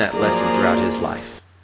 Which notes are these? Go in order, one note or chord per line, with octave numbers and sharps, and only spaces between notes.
F3 F#3 A#3 G#4 D5 A#5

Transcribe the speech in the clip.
that lesson throughout his life.